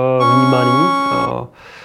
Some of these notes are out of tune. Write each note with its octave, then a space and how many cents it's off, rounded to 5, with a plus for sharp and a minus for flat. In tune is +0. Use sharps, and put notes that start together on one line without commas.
C#4 +0 C#6 +0